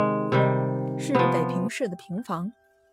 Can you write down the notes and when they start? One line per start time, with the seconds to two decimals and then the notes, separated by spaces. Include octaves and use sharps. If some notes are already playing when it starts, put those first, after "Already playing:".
Already playing: C3 D#3 G#3
0.32 C3 D#3 G3
1.15 C3 F3 B3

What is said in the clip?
是北平市的平房，